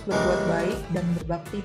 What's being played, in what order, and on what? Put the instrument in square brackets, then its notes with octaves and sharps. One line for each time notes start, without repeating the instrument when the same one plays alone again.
[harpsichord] C#3 E3 G3 G#3 A#3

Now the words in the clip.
berbuat baik dan berbakti